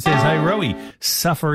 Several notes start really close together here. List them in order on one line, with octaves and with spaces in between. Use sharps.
G4 C#4 A3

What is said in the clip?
says, hey, Rowie, suffer